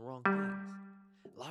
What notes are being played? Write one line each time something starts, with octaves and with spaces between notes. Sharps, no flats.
G3